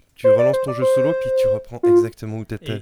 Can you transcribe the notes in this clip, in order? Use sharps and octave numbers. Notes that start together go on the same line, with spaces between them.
C5
D5
C5
D5
C5
F4